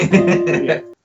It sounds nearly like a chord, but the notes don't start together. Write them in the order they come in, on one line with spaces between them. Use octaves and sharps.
F4 D5 D#5